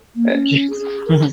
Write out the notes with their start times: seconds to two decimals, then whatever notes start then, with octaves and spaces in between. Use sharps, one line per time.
0.15 A#3
0.29 C#4
0.70 G#4
1.06 A#4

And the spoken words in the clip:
Eh,